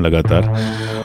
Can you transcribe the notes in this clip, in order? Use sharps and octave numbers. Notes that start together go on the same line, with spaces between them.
A2